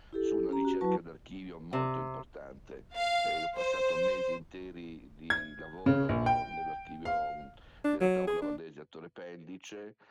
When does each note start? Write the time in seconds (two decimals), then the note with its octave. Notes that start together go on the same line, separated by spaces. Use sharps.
0.13 E4 G4 A4
0.49 C#4 G4 A#5
0.65 F#4
0.81 F#3 E4 F#4 B4 A5 C#6
1.73 C3
2.95 F5
3.54 C5
5.30 G#6
5.86 C#3
6.09 A#1
6.26 G5
7.05 F5
7.85 D4
8.01 F#3
8.28 G#4
8.42 D4